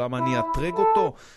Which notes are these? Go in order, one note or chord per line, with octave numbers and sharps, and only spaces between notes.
E4
A4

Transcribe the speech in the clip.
למה אני אאתרג אותו?